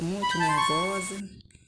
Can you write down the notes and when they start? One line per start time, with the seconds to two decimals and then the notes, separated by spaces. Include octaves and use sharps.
0.23 B5
0.31 G6
0.40 A5
0.48 C6
0.57 C#6